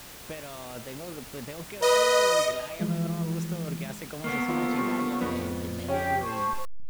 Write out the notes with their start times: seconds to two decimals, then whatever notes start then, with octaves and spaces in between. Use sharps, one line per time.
1.82 B4 D#5
2.79 E3 F3 G#3
4.24 A#3 B3 A4 C#6
4.49 F3
4.78 F3 G3
5.21 F2 B3
5.89 C#4 G4 G5
6.23 C5 A5 C#6